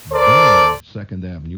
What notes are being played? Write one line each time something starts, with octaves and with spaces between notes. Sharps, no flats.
A4 A#4 C5 D5